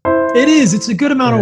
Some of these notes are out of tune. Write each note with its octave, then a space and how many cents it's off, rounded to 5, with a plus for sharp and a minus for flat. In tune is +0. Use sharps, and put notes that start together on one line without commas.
E4 -10 C5 +0